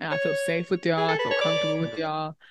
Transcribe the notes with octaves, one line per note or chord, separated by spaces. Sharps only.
C#5
G#4
A4
B4
C#5
D5